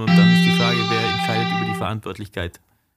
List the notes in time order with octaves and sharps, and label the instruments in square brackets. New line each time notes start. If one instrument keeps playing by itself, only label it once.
[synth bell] F3 E6 [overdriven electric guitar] G4